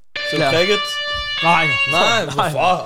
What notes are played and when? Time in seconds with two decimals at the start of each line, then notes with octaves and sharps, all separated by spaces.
0.16 D5
0.36 D5
0.56 D5
1.37 C#5